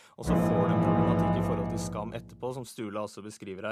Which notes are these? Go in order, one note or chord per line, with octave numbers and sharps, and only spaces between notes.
A#1 G#2 E3 F3